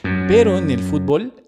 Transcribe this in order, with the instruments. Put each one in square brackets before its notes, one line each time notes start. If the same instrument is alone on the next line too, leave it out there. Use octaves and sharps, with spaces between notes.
[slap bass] F#2